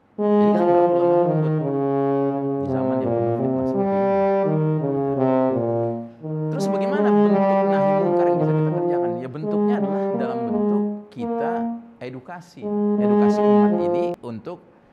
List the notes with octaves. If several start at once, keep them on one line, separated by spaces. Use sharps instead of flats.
G#3
F3
F3
D#3
C#3
C#3
C3
A#2
C3
G3
D#3
C#3
C3
A#2
D#3
G3
G#3
G3
G3
F3
D#3
F3
G#3
G3
A#3
G#3
A#3
G#3
G#3
G#3
F3